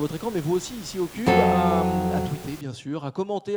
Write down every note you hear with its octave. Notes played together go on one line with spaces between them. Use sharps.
F2 F#3 A4